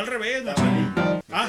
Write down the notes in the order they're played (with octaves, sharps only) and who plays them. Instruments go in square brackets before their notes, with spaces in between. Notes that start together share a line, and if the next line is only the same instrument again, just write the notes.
[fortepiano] F#2 [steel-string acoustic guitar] B2 G3
[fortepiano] D#3 F3 [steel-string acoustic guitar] G3 D5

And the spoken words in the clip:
al revés. Tamalillo. Ah,